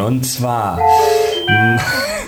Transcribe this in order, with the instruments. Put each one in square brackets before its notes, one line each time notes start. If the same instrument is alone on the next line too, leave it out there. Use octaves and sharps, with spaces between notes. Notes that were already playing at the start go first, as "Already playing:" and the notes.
[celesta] A4 F5 F#5 A5
G#4 A4 D5 F5
F4 G7
F#5 G6 D7 F#7
F#6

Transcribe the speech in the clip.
Und zwar, mm,